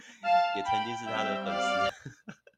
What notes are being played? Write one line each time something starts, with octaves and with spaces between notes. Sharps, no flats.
F5 A5
G5 B5
G3 C4 E5 G5
D5 F5